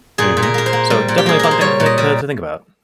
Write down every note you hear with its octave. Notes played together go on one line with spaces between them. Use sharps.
A#2 G#4
A#2
A#4
A#3 A#4
C5
A#3
G3
A#2
G4
A#3 G#4
A#3 A#4
C5
G3 C#5
A#2
D#5
G3